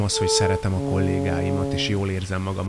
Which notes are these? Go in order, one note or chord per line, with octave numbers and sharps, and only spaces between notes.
A4
C#3